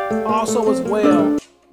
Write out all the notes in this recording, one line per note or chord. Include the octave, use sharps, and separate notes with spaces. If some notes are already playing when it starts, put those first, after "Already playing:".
Already playing: G4 D5 F5
A3
A#3
A3
C4
A#3
A#3 D4 A4 D5
A3
G3